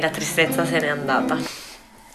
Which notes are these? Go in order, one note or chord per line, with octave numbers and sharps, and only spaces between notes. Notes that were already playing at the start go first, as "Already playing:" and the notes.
D3
F3
D2 C4
B3
B2
G3
C4
C2 B3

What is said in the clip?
la tristezza se n'è andata.